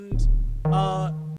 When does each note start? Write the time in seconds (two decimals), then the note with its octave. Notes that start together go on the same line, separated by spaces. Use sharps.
0.12 D1
0.65 D#3